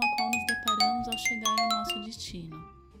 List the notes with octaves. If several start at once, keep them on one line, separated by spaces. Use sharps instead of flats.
G#5
F#5
D#7
G#6
D#6
F#5
F7
C7
C#6
F5
E6
F7